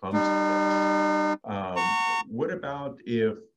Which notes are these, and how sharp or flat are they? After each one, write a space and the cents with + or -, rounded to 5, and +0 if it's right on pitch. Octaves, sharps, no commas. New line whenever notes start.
G3 +0 D#4 -40
F#5 +0 A#5 -35 C#6 +0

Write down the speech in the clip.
comes to this. Um, what about if